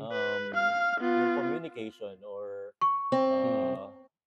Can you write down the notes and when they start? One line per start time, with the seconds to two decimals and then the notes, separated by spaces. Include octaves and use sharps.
0.12 B4
0.55 F5 F6
1.00 B3 F4
2.82 C#6
3.12 C4